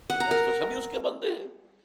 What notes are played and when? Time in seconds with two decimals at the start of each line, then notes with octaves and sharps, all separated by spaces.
0.10 F#5
0.20 A#5
0.31 A#4